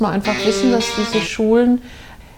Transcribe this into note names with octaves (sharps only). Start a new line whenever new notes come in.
B2
G3
A#3
E3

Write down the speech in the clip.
man einfach wissen, dass diese Schulen